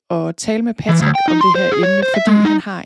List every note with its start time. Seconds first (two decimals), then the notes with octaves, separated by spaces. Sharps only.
0.89 E3
1.02 D2
1.15 G5
1.28 D#4
1.41 C6
1.55 C5
1.72 G#4
1.83 C#5
2.02 C5
2.14 E5
2.27 G#3
2.45 D#4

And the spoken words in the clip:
at tale med Patrick om det her emne, fordi han har